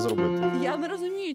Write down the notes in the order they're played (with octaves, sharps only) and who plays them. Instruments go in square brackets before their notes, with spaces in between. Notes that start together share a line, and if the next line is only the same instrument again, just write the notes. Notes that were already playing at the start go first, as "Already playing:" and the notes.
Already playing: [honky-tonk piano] F4
F3
F4